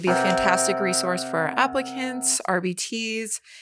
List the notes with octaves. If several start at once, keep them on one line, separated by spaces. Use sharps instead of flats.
C3 A#4 F#5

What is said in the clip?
be a fantastic resource for our applicants, RBTs,